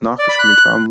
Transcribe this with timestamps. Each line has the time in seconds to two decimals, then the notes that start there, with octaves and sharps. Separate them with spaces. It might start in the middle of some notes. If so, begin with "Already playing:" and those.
0.19 D5
0.29 B5
0.39 F#6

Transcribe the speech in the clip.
nachgespielt haben